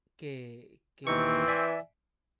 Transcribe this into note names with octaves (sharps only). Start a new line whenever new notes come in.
D#2 E3 C4 D#4 C#6
D5 E5 G#5